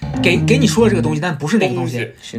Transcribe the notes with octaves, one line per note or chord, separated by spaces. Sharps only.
C#2
G#1 D#2 A#2 C4
F2 D#3
C2 A#2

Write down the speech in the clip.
给给你说的这个东西，但不是那个东西，西。